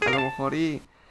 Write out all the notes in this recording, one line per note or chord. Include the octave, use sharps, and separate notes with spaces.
G#4
A#4
F5
A5